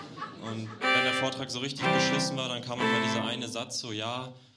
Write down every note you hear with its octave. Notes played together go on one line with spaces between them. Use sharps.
C4 G4 D5
C3 E3 G3 C4 G4
C3 A3 E4 A4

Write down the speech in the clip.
Und wenn der Vortrag so richtig beschissen war, dann kam immer dieser eine Satz, so, ja,